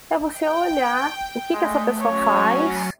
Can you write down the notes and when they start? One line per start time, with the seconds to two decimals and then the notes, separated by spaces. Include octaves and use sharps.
0.22 G5
1.54 G#3 A3
2.01 F#3 C#4 C#5